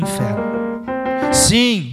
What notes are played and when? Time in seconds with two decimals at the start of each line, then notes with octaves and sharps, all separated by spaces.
0.02 G3
0.19 G#3
0.37 A#3
0.54 A#3
0.88 C4
1.05 C4
1.22 D4
1.31 C4